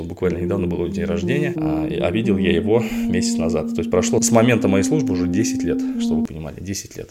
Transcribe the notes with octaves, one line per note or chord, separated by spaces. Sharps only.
F3
G3
F3
D#3
F3
G3
A3
A#3
A#3
A#3
C4
A#3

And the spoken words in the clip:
Вот буквально недавно было день рождения рождения, а, а видел я его месяц назад. То есть прошло с момента моей службы уже 10 лет, чтобы вы понимали, 10 лет.